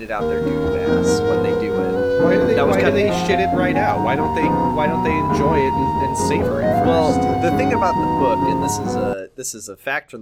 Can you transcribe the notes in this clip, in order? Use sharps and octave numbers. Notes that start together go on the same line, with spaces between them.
D#2 A#4
D#3 A#3 C#4
F1
F2 F3 A#3 D#4
G#2
F3 B3
G#2
F#3 C#4
F#2 B4
C#3 F3 A#3 D#4
G#1
F#2 F3 A#3
B4
G#1 C#5
D#5
G#2 F3
F#5
F2 F5
D#3 A#3 C#4
G#2 G#5
D#3 F#3 A#5
D#2 A#5
C#3 F3 B3 D#4
B1
B2 F#3
F1 B5
D#2 D#3 G#3
B5
F1 A#5
D#2 D#3
F#1
F#2 F3 G#3
A#1 B4
C#5
G#2 D#3 F#3 B3 D#5
F5
F2 F#5
C#3 F3 G#3 B3
G#1
F#2 D#3 G#3 C#4
D#2 A#5
D#3 F#3 B3 D#4
F#2
C#3 F3
G#2
F#3 B3